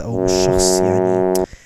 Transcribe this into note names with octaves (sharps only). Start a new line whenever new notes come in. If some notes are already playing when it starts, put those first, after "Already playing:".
F#2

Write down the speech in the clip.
أو مش شخص يعني